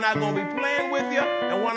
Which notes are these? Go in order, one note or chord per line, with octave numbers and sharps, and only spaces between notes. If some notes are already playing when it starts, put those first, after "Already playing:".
D3
D4
B4
F4
B3
F4 D5
B3